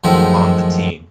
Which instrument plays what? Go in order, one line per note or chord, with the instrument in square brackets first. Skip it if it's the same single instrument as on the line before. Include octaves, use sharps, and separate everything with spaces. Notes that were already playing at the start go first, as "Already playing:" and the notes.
[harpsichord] F#2 A2 D#3 F3 G#3 E5